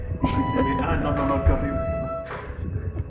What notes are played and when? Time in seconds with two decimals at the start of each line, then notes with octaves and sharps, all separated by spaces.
0.23 A#1 D#2 C4 B5
1.00 E5